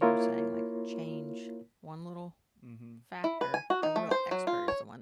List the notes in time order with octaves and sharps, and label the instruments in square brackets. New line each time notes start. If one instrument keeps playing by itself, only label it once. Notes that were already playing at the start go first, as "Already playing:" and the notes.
[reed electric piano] A#3 E4 F4 A#4 C#5
[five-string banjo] E4
B4
G#5
F#4
D#4
A3
C5
F#3
F4
C#5